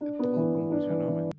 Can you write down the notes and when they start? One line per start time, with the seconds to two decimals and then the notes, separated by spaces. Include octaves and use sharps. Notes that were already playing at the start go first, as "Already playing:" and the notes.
0.01 D4
0.19 B3
0.37 E3
0.54 B3
0.71 D4
0.89 E3
1.08 E3